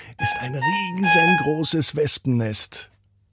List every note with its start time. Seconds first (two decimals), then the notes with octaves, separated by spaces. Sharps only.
0.20 G#5
0.62 A#5
1.04 G#5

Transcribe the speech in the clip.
ist ein riesengroßes Wespennest.